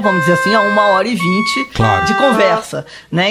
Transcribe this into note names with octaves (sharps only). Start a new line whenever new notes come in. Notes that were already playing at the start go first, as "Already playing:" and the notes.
C5
C#6
G4
A3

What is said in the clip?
Vamos dizer assim, a uma hora e vinte Claro. de conversa, né?